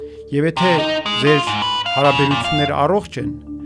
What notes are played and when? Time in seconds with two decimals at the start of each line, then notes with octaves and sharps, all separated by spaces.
0.57 C3
0.78 D#4
1.06 G#3
1.27 F4
1.47 G#2
1.62 B4
1.86 F5
2.04 C#3
2.31 A#2
2.45 F5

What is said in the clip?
եւ եթե ձեր հարաբերությունները առողջ են,